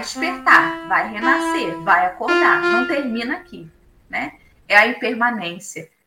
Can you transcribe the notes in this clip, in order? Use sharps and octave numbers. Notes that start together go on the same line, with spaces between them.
C4
E4
E4
F4
F4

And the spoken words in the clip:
despertar, vai renascer, vai acordar. Não termina aqui, né? É a impermanência